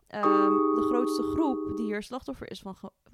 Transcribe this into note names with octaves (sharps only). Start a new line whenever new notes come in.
D#4 G4 G#4 C#6 D#6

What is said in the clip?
ehm, de grootste groep die hier slachtoffer is van, ge-